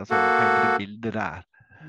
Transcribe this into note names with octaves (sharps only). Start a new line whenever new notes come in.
A#3 F#4 A4